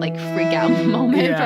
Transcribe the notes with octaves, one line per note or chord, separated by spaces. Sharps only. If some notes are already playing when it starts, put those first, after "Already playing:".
Already playing: E3
E4